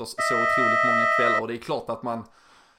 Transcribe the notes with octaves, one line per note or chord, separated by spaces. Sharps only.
D#5 E5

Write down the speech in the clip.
oss så otroligt många kvällar och det är klart att man